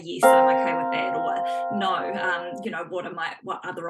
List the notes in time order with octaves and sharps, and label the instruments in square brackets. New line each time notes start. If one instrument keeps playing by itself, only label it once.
[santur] C4 A#4 F5